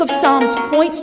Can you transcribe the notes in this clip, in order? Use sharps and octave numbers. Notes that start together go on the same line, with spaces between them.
C#4
A#3
A#4
F#3
D#4